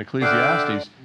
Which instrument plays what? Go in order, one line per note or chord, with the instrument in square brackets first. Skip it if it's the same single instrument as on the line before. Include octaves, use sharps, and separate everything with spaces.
[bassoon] D3 [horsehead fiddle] D5 [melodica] E5 G5 D6 [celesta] F6 F#6 C7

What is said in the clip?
Ecclesiastes,